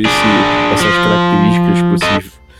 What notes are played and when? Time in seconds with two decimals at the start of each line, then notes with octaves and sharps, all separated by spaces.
0.05 D4 G#4
0.80 F3
2.02 A4 D#5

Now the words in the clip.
esse, essas características que vocês